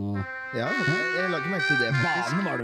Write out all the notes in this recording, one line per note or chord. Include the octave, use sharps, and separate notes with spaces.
C4
F#4
G4
G5
F4
E4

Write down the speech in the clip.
og Ja, jeg, jeg la ikke merke til det, faktisk. Banen var det